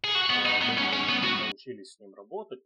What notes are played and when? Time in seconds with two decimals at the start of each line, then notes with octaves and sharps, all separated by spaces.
0.04 G#4
0.15 F#4
0.30 B3
0.46 D#4
0.62 B3
0.77 C#4
0.93 C#4
1.09 B3
1.24 F#4